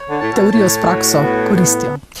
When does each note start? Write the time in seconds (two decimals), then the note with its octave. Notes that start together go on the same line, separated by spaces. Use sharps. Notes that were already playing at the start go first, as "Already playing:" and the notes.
Already playing: C#5
0.10 D3
0.20 A2 A5
0.32 B2
0.53 A2 C#5
0.87 F#4
1.21 B3
1.55 B3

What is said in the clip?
teorijo s prakso koristijo.